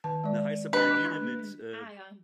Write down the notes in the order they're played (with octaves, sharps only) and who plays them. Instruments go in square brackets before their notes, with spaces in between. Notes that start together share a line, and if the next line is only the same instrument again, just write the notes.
[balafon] D#3 B4 A5
G#3 D5
[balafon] D4 G4 D#5 [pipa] B4